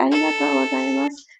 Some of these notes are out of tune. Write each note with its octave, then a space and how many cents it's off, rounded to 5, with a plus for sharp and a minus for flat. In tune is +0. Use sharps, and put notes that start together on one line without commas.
A4 +0 A5 -30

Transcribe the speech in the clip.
ありがとうございます。